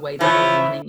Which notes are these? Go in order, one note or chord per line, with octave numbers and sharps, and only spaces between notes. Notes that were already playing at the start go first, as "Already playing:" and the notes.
E3 F3 C#5 E5